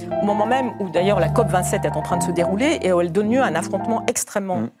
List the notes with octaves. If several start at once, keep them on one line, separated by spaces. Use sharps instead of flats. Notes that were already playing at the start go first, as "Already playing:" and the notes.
Already playing: A2 F3
E5 G5
A5
G5 A#5
D2 D3 G3 F5 A5
E5 G5
E5 G5
F5 A5
G5 A#5
G5
F5 A5
A#5
F2 C#3 F3 F5 A5
E5 G5
A2 G3
G5
F5 A5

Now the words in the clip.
au moment même où d'ailleurs la COP27 est en train de se dérouler et où elle donne lieu à un affrontement extrêmement Mm.